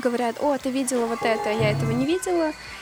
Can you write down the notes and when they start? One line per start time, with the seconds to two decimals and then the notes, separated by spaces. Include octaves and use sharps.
1.07 G#5 C#6 D6 F6 G#6 D#7
1.21 G#4 A#4 C#5 G#5
1.38 A5 B5 C6 D6 F6 F#6
1.58 G#1 C#3 B3 E4 E7
1.78 G3 D6 E6 C#7